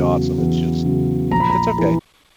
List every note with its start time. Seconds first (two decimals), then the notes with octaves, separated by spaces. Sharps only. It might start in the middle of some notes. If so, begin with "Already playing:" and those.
Already playing: E2 C#3 F#3
0.38 E2
0.84 C#3 F#3
1.31 A#1 A#5
1.40 B5
1.50 A#5
1.78 E3